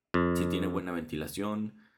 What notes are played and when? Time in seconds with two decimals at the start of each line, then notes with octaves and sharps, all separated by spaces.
0.14 F2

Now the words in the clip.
si tiene buena ventilación,